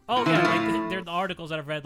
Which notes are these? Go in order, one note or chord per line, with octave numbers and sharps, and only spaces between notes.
A#2
E3
F3
A2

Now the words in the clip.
Oh yeah, like th- they're the articles that I've read.